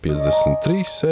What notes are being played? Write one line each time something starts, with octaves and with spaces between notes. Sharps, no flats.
D#5
C#5
D5
G#5
A#5